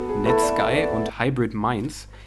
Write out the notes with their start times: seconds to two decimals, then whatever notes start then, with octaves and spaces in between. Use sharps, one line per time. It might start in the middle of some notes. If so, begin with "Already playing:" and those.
Already playing: B3 F#4 A4 B4
0.09 G#4
0.25 A3 E4 A4 B4
0.42 D5
0.59 E5
0.75 D5